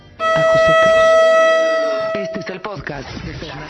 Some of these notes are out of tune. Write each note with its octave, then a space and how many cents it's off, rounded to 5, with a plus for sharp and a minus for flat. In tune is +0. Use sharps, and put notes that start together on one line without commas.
E5 -25